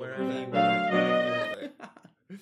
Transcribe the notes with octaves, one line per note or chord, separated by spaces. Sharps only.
G3 C4
D3 F#3 A3 F5
F#3 B3 D4 D#5